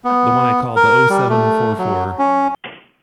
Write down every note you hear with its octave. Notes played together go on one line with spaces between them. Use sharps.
B3
A#4
G3
A3
F#3
C#4